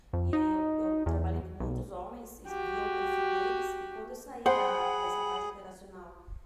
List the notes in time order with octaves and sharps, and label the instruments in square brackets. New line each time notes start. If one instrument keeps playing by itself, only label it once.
[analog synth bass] F2
D#4
E2
B1
[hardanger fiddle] F#4 G4
[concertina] G#4 [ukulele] C5 [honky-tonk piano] F#5 G5 [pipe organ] B5